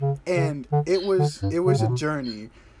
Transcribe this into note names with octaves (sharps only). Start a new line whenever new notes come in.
C#3
C#3
D3
D3
G2
C#3
A2
B2